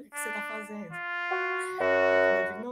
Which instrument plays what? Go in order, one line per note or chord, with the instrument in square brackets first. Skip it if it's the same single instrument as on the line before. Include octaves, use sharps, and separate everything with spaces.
[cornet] D4
F4
[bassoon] F#4
[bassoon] F#2 [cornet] F#4